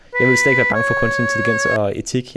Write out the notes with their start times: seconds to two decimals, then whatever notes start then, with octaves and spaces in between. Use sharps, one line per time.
0.14 B4
0.74 C#5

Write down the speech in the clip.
jeg vil slet ikke være bange for kunstig intelligens og etik.